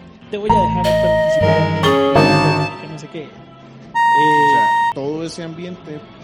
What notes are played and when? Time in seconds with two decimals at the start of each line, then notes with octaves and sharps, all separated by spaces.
0.49 A1 A3 A#5
0.84 D#5
1.41 G2 D#3 E3 G#3 A#4
1.83 C#4 G#4 C#6 A6 G7
2.16 G#1 D3 D#3 F#4 A5
3.95 A#5